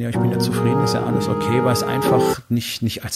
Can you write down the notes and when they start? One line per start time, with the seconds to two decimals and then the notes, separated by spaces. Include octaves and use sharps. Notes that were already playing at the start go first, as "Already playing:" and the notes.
0.13 A#2 F#3 B3 A#4
0.33 A#4
0.53 G#4 A#4
1.08 G2 D#3 G#3 G#4 A#4
2.03 E3 G3 C4 G4 A4